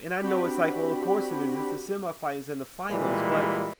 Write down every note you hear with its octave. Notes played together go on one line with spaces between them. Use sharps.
C4 D4 F#4 G4 B5
A#2 E3 G3 G#3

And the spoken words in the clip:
And I know it's like, well, of course it is. It's the semifinals and the finals, but